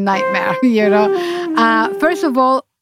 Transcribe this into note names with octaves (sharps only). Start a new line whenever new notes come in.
C5
G4
F4
D#4
G4